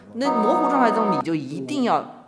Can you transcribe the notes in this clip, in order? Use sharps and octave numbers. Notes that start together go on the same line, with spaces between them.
F#3 B3 D#4